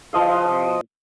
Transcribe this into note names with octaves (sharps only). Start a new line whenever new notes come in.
F3 D#5 F5